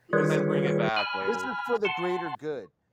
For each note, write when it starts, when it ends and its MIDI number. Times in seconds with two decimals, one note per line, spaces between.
0.13 0.88 51
0.13 0.88 55
0.13 0.88 65
0.13 0.88 68
0.13 0.88 71
0.13 0.88 73
0.97 1.77 80
0.97 1.77 83
0.97 1.77 89
1.85 2.35 78
1.85 2.35 81
1.85 2.35 84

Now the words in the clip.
and This then bring for it back later. This is for the greater good.